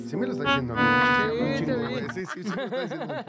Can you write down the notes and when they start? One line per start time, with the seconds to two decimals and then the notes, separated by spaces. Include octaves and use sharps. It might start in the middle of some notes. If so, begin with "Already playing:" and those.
Already playing: A#2 G3 B3
0.14 G3 B3
0.45 E2 C#4
0.77 D3 A#3 B3
1.07 E2
1.39 D3 A#3
1.69 A#2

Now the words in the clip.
Sí me lo está diciendo a mí, ¿eh? Sí, sí, hablo un chingo, güey. Sí, sí, sí me está diciendo.